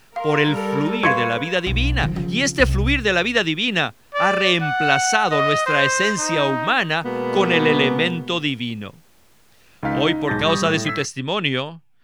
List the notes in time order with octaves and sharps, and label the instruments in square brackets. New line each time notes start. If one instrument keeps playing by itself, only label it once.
[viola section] A#4 [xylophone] F5 [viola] C6
[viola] G3 A4
[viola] B4 [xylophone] F5 C6 C#6 [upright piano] G#6 C#7
[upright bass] B1
D#3 F3
C#3 F3
C2
[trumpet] D5
F#5
D#5
C5
D#4
[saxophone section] B2 G#3 A#3 B3
[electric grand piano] C#2 D#4 F5 B6
D#4
B1 G#2 A5 G6 A6 A#6
G3 C#6 D#6
A2
E6 G#6 B6 C7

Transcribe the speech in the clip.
por el fluir de la vida divina. Y este fluir de la vida divina ha reemplazado nuestra esencia humana con el elemento divino. Hoy, por causa de su testimonio,